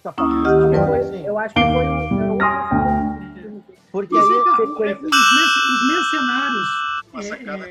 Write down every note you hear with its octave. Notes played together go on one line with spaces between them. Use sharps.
D2 A#3 C#4 E4 D#6
E4
D#3 G4 D#5 F#5 F6
F2 F#3 B4 D5 G5
D#2 F5 D6 C7 D7 G7
G3
G#5 C6 D#6 F6 A#6
D2 G5
D6
D6 E6 F#6 G6 E7 F#7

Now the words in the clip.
da pauta é. que é Stallone, foi, sim. Eu acho que foi o, é a última sequência de filmes Porque aí, é, cara, sequência... os, merc os mercenários, é,